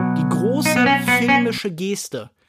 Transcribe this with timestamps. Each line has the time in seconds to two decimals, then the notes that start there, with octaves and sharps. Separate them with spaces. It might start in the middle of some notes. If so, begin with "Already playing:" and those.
Already playing: B2 F#3
0.66 D#4
0.76 B3
0.86 C#4
1.08 B3
1.28 C#4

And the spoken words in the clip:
die große filmische Geste